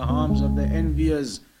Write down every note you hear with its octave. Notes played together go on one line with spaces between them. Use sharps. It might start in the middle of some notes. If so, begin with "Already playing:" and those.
Already playing: D#2 C#3
B3
C#2 C#3 G#3